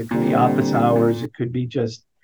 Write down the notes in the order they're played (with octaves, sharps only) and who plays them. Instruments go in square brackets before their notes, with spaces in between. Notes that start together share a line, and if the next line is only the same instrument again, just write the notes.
[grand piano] A#2 [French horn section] D3 G3 C4
[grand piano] A#2
A#2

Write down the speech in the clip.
It could be office hours, it could be just